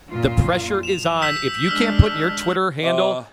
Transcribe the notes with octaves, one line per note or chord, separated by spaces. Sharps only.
F#2 A#2 F4
F3 E7 F7
E6 G6 B6
G#3 D4 E6 F6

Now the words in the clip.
the pressure is on. If you can't put in your Twitter handle Uh.